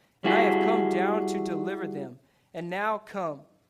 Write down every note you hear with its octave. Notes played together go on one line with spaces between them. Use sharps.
G3 E4 F#4 G#4 A4